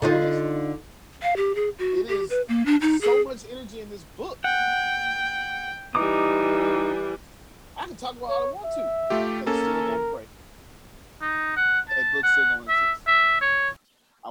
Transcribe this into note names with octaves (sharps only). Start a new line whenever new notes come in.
D3 D#4 F4
F5
G4
G#4
F#4
G4
B4
A#3
D4
D#4
G#4
F#5 G5
E3 G3 D#4 D6 D#6
C#5
E5
A3 F4 G4
A#3 C#4 A4 A#4
D#4
F#5
A5
F#5
E5
E5
C#5